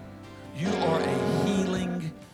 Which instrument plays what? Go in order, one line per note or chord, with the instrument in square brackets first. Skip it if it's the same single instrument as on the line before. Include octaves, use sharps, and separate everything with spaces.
[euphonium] F#2 [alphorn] G#3 [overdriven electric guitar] A#3 B3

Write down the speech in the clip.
You are a healing